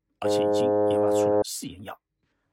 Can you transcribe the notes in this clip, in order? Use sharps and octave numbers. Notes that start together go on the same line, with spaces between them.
G#2